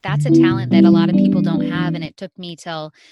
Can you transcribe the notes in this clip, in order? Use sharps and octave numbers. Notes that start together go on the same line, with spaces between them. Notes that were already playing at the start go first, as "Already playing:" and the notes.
D3
B3 E4
B2
G3 B3 E4
E3
G3 B3 D4
E3
B3 D4
E3